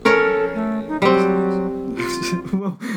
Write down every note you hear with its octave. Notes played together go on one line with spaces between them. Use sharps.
C#4 A4 A#4 C#5
A3
D#4
F#3 G3 C4
F4